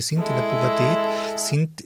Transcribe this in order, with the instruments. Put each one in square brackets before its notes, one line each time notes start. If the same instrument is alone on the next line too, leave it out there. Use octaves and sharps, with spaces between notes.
[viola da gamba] G#3 E4 [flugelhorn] A4